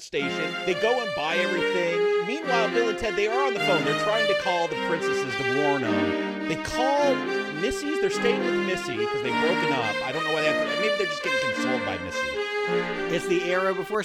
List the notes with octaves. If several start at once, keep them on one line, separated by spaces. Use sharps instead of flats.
F3 G#3 C4 F5
D5
G3 D4 C5
A#4
G#4
F3 C4 G4
F4
F4
G4
D#3 G#3 D4 F5
D#5
D5
C5
G3 C4 A#4
G4
G4
G3 A#3 D4 D#4
D#4
D#4
D3 G#3 C4 F4
G4
G4
G4
D#3 G3 C4 G#4
F4
G#4
D#3 A#3 D4 A#4
C5
D#5
F3 A#3 D4
D5
C5
D#3 A#3 D4 C5
C5
G#4
F3 A#3 D4
G4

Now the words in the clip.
Station. They go and buy everything. Meanwhile, Bill and Ted, they are on the phone. They're trying to call the princesses to warn them. They call Missy's. They're staying with Missy because they've broken up. I don't know why they have to. Maybe they're just getting consoled by Missy. It's the era before